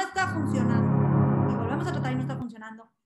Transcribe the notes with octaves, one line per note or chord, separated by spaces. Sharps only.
F2 G#2 C#3